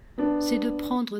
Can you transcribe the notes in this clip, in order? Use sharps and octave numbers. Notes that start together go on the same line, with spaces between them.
B3 D4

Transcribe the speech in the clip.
c'est de prendre